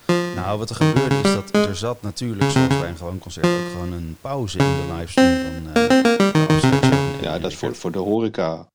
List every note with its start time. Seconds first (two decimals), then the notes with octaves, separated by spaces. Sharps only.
0.09 F3
0.81 D#3
0.96 C#3
1.11 C#3
1.25 G3
1.54 G#3
2.41 C#3
2.56 C3
2.70 C#3
3.44 F3
4.60 C#3
5.17 C4
5.76 A#3
5.90 C4
6.05 A#3
6.20 G3
6.35 D#3
6.49 D#3
6.63 C3
6.73 C#3
6.83 C3
6.92 C#3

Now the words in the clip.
Nou, wat er gebeurde is dat er zat natuurlijk, zoals bij een gewoon concert, ook gewoon een pauze in de livestream van uh, de afscheidsshow van Ellie Ja, dat is voor, voor de horeca.